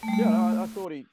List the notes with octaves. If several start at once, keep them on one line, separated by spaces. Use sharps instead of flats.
A3
G3
A3